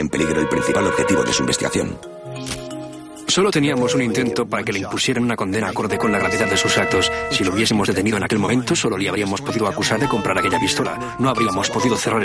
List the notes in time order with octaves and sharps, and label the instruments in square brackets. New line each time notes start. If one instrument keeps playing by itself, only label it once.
[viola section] A#4 B4 C#5
[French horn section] B4
D2 D3 F#4 A#4
[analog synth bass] D#1 [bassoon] A#3 [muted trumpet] E5
[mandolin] D#5
A#5
A4
E6
A5
F4
D6
C#5
B4